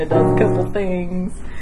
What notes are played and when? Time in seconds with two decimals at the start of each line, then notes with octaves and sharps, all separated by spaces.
0.11 A#1 D#3 F#3